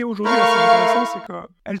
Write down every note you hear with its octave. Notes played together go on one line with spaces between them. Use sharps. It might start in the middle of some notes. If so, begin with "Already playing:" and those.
A3 E4 A#4 F5 C#6